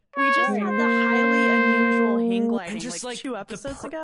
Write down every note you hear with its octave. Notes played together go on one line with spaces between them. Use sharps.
C#5
G#3
C5
A#3
A#3